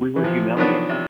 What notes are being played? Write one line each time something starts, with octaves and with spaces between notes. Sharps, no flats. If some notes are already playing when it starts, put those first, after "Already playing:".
E3
C3 F3
D#3 F#3 B3 D4
C3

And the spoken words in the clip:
we were humiliated.